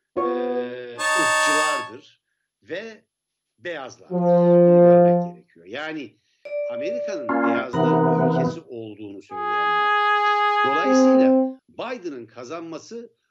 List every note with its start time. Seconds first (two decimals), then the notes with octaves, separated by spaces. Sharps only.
0.17 B3 F4 C#5 C#6
0.99 D#4 C#5 A5
4.12 F3
6.45 D5
7.29 A#3 C#4 F4
7.73 C3 E3 B3 D#4 A#4 A#5
9.32 G#4
10.85 C4